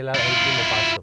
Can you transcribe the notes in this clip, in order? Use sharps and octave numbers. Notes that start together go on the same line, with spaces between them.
E4 F4